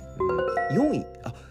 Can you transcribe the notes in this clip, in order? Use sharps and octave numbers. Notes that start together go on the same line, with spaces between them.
F#4
B4
C5
A#4
F5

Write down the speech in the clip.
うん。4位。あ、